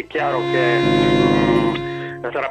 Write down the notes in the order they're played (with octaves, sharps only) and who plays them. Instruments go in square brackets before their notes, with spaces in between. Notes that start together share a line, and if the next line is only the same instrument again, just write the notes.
[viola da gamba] C#3 F4
[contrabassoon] G#1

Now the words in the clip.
è chiaro che mh, mm, sarà